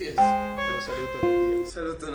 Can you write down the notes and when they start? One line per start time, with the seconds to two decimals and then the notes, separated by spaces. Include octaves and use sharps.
0.18 G#3 C5 G5
0.58 C#5
0.89 C5
1.23 F4